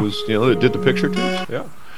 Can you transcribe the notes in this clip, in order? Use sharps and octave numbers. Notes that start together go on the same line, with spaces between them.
G#4
F3 A#3
F#3
F#4 C#5